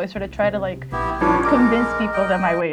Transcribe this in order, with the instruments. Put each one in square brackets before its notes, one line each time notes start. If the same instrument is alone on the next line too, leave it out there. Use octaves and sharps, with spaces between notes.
[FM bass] C2
C3
[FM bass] A#1 [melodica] B3 E4 G4
[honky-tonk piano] G2 F3 C#4 [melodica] D4 B4 C#5
[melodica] G#3 A#4 [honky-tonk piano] D6
[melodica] D#5 G5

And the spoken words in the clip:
I sort of try to like convince people that my way